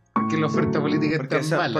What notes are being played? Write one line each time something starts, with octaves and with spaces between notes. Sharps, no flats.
A2 C#6
F#3 A3
A2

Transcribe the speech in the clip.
¿Por qué la oferta política es Porque, tan esa- mala?